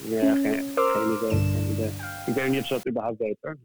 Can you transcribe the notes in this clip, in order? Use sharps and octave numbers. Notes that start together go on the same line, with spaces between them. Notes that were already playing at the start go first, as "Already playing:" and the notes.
C#4
A#4 C5 C6 D6 E6 F6
B1 G2 D3 D4 E7
F5 G5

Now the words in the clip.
Ja, geen, geen idee. Geen idee. Ik weet niet of ze dat überhaupt weten.